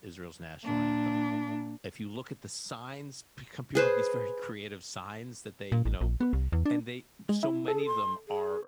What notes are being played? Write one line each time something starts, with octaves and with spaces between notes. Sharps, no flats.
A#2 D4
G#4 B4 C5
A#2
A1
A#1
B3
C2
E2
D4
G#3
E4
G#4 A4
C6
G#4